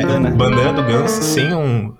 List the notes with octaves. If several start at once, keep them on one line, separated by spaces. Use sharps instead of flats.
F3
D#2
G#3
C5
C#4
D5
A#3
A3
D#3
G6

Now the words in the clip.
Bandana. bandana do Guns, sem, um,